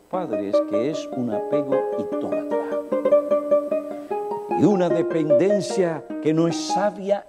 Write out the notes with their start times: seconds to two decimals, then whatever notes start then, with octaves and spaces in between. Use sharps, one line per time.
0.13 D#4 F5
0.33 D#5
0.53 D#4 D5
0.73 D5
0.92 D4 D#5
1.12 F5
1.32 G#4 D#5
1.53 D5
1.72 G#4 C5
1.92 D5
2.12 D4 D5
2.32 D#5
2.51 A#4 D5
2.72 D5
2.91 D4 C5
3.05 C5
3.11 D5
3.31 D4 D5
3.51 D5
3.71 D4 D#5
3.91 F5
4.10 G#4 G#5
4.31 A#5
4.51 F4 G#5
4.71 G5
4.90 F4 D#5
5.10 C5
5.30 F4 D5
5.50 D#5
5.70 A#4 F5
6.10 D#4
6.49 D#4 G5
6.69 G#5